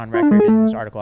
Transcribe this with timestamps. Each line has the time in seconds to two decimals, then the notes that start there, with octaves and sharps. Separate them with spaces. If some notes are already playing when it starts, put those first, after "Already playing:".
0.14 F4
0.22 D4
0.31 G#3
0.40 G#4
0.48 A3